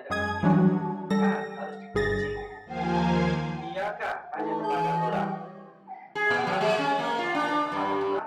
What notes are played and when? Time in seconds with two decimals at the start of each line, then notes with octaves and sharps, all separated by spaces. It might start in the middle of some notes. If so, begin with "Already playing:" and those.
0.10 F#2 G#3 D#6 G#6
0.43 E3 F#3 G3 D4 F#4
1.10 G3 A4 A#6
1.95 G1 G2 G#4 A6 A#6
2.64 D#2 F3 A#3 C5 F5 G#5
4.35 E3 A3 D#4
4.63 G#4 G6
4.78 E3
4.96 F#4 D#5
5.10 E3 G3
6.15 G#4
6.30 A#2
6.47 F#3
6.61 G#3
6.78 C#4
6.99 A#3
7.19 F4
7.35 D4
7.72 G2
8.01 G2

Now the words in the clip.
ada kemungkinan. Maka harus dikunci Iyakah hanya kepadamu lah kami menyembah. Hanya kepadamu lah